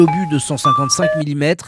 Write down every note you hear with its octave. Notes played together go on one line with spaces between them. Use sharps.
G#5
D6
D#5